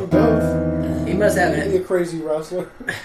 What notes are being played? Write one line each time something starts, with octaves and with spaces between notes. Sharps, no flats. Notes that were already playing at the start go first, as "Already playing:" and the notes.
E2 D#3 E3 C4 C#4 D#4